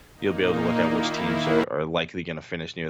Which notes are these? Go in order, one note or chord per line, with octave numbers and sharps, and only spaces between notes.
A#2 A#3 D#4
D#3 A#3 E4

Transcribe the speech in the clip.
you'll be able to look at which teams are, are likely going to finish near